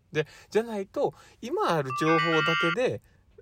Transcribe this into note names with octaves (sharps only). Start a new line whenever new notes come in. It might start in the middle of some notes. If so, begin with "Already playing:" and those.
D6
D6 F#6 G6 C7 C#7 D#7
A#6 B6 F#7
F6 A#6 E7 F#7
D6 C7 F7 F#7
F6 G7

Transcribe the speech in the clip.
で、じゃないと、今ある情報だけで、